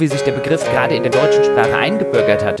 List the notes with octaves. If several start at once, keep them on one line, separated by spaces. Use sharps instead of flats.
C#3 F#3 G#4
G#3
A#2 F3
C#3 F3 G#3 G#4
C#3 F#3
C#3 F3 G#3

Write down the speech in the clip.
wie sich der Begriff gerade in der deutschen Sprache eingebürgert hat